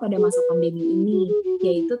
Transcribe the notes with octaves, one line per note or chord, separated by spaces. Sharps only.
G#4
B4
E4
F#4
G#4
F#4
F#4
E4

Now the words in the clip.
pada masa pandemi ini, yaitu